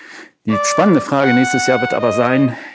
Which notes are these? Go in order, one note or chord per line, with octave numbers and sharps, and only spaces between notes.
D5
F#5
D#5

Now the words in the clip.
Die spannende Frage nächstes Jahr wird aber sein,